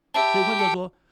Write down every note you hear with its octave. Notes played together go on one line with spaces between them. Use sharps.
G4 B4 E5 A5
A4